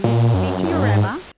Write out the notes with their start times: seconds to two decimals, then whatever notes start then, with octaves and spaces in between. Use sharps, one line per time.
0.04 A#2
0.34 F#2
0.63 F#2
0.82 G#2